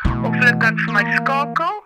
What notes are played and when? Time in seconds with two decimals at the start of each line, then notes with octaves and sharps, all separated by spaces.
0.05 B2 E3 A3
0.88 A#3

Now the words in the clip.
of hulle kan vir my skakel.